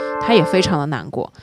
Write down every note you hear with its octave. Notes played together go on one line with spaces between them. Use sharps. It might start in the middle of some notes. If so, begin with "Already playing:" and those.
Already playing: D4 A4 C5